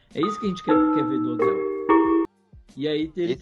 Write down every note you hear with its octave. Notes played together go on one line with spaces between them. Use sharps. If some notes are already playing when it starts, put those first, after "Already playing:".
D#6
D#4 B4 E6
G4 A#4
E4 G4 G#4 A#5 C#6 D6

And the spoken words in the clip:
É isso que a gente quer, quer ver do Odell. E aí ele Esse...